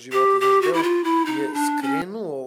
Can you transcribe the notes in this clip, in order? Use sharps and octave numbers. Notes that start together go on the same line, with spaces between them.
G4
G4
F#4
E4
F4
E4
D#4
D4
C#4